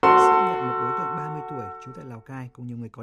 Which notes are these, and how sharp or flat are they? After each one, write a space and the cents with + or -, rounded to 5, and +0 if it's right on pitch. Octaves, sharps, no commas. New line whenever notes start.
F#4 +0 A4 +25 C6 +0